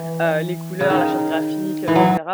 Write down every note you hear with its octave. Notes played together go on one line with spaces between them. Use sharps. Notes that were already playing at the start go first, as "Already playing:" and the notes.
Already playing: E3
C#3
D#3
E3
F#3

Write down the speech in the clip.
heu, les couleurs, la charte graphique, heu, et cetera.